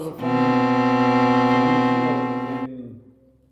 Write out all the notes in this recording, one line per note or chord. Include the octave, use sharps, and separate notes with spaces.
B2 C4